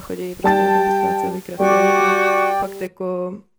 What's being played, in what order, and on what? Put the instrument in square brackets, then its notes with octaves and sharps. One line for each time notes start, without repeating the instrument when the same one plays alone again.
[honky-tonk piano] G3 A5 A6 [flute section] G5
[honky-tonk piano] G3 [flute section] F#4 C#6 D6 [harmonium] D5 G5